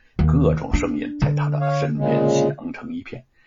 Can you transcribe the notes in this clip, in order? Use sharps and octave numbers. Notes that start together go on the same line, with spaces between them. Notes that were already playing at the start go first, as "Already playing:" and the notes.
D#2
D4
D3
C#5 F5
A#2 C#3 G#3